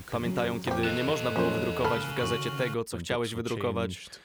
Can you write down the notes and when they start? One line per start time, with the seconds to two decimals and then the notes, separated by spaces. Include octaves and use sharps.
0.24 C#3 F#3
0.67 C4 C#4 G4 A4
0.84 E3 F4 A4 D#5 F#6
1.36 F2 F#3 C#4 G#4 C5
1.84 C#3 A#3 A4 B5 F6
2.19 D#3 C#4 F#4 C#6 F#7